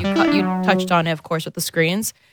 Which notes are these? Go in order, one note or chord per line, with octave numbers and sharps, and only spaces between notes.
G3
E4
D4
F#3